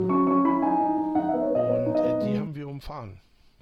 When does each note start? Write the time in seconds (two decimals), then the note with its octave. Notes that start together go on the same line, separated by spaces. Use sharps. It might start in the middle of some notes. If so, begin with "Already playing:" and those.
Already playing: F#3
0.09 C#4 C#6
0.26 C#4 C#6
0.44 E4 B5
0.62 D#4 G#5
0.80 D#4
0.97 D#4
1.15 D#4 F#5
1.29 E5
1.34 B3
1.42 C#5
1.51 B3 D#5
1.68 B3 C#5
1.86 D#4
1.95 D#5
2.03 B3
2.21 G#3